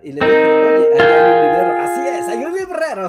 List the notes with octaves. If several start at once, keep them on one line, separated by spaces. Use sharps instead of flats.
C4 D#4 A#4
F4 G#4 G5